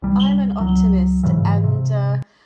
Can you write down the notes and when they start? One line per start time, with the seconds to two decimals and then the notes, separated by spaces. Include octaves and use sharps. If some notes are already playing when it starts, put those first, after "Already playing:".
0.02 C2 G3
0.59 C#2 F#3
1.23 G#2 C#3 E3
1.64 C3